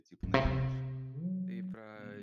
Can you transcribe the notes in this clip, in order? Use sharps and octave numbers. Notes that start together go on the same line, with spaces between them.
G#2
C3
C3
F#3